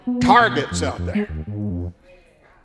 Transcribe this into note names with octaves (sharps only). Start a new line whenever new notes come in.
B3
B2
F2
F2
G#3
D#2
G#2
F2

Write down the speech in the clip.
targets out there.